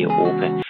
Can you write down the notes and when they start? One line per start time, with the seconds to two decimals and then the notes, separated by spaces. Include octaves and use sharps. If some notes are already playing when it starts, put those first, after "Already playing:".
Already playing: E2 C#3 G#3
0.10 G#4
0.25 F#4